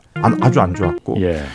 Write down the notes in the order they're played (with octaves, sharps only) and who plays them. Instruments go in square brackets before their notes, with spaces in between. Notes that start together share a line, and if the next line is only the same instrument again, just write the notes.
[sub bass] D#3 [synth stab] F4
[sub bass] F3 [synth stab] D#4
[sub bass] F#3
[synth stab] F4
[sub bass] F3
[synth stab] D#4
[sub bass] D#3 [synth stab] F4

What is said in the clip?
아주 안 좋았고 예.